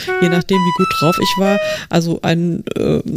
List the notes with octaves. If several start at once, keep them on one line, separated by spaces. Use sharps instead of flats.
F#4
B5
E6
B5
D#5